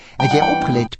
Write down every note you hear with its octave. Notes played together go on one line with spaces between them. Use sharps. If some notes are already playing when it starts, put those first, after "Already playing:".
G2 G5
F#5
E3 G5
A2